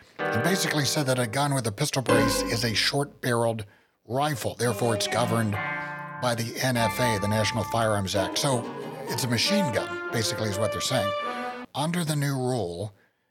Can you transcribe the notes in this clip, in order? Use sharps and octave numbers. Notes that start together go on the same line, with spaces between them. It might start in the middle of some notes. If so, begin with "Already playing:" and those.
D#3 G3 B3
G1 C#4 B4 C5 C6 E7
G3
G3
F#4
E2
D3 F3
C2 A5 D6 C7
D#4 E4 A4 B4 D#5 F5
G#4 C5
G3 B3 D4 D5
C#3 F3 G#3 F#4 G#4 A#4
D#2 C3 G#4
F3 G#3 A#3 F#4 A4 A#5
D4
F4
F3
D5
D5
B3